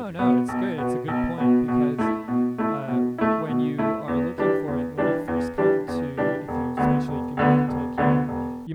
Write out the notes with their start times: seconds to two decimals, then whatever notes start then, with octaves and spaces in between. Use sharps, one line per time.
0.19 B2 B3
0.48 B1
0.78 B2 B3
1.08 B1
1.38 B2 B3
1.68 B2
1.98 A3 E4
2.28 B2
2.58 A3 E4
2.88 B2
3.18 A3 E4
3.48 B2
3.78 A3 E4
4.08 E2
4.38 E3 G3 D4 G4
4.68 E2
4.98 E3 G3 D4 G4
5.28 E2
5.58 E3 G3 D4 G4
5.88 E2
6.18 E3 G3 D4 G4
6.48 E1
6.77 D2 D3 B3
7.08 E1
7.37 D2 D3 B3
7.68 E1
7.98 D2 D3 B3
8.28 E1